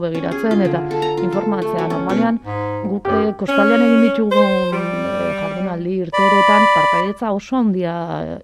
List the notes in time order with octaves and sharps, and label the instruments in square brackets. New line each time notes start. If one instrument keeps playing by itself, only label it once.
[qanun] C#4
G#4
F4
D3
A4
A#5
F4
A4
A3
F#3
C#4
B2
[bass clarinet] G#2
[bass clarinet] F#2 [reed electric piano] G4
[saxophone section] C#4
C5
G3
[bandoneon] D5 B5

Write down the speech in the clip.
begiratzen, eta informatzea normalean, guk e, kostaldean egin ditugun e, jardunaldi irteretan partaidetza oso handia